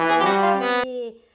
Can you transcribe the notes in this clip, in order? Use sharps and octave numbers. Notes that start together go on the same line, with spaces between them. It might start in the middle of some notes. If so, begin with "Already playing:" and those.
Already playing: E3
G#4
G4
G3 F#4
F4
B3